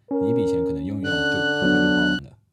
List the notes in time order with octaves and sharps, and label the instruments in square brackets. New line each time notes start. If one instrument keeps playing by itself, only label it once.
[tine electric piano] C#4 [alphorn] A#4
[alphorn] D3 [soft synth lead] F#6
[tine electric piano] F#3 B3 D4